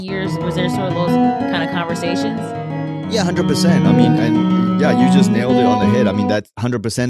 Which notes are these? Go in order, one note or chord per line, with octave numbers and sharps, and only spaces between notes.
D#2
E3
D#2
B3
C#3
E3
B3
A#3
C#4
C#4
E3
A#3
C#4
E3
A#3
D#3
C#4
C#4
F#2
D#3
F#3
F#3
D#3
B3
D#4
D#4
F#3
F#3
F#3
B3
F#3
G#3
B3
B3
B4
G#3
B4
B3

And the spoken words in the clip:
years? Was there sort of those kind of conversations Yeah, hundred percent. I mean, Mhm. and yeah, you just nailed it on the head. I mean, that's hundred percent.